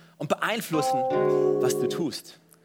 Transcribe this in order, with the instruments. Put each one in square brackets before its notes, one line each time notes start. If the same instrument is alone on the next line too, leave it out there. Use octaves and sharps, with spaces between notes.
[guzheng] C4
[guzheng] D3 G#3 [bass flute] F#4